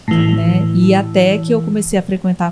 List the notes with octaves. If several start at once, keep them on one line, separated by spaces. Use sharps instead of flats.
A2 E3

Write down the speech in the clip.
né? E até que eu comecei a frequentar a